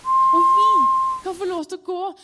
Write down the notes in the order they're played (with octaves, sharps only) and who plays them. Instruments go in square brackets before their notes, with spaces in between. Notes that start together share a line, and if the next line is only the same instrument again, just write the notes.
[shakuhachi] C6